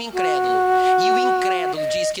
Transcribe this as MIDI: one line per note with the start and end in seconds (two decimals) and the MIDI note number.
0.14 1.72 66
1.76 2.10 75